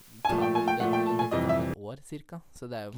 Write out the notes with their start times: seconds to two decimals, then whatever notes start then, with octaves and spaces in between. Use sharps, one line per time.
0.25 G#5
0.29 A#2 F3 A3 A5
0.42 G5
0.55 G#5
0.68 G5
0.80 A#2 F3 A3 F#5
0.93 G5
1.06 A5
1.19 G#5
1.31 F2 C3 E3 G3 D#5
1.49 E5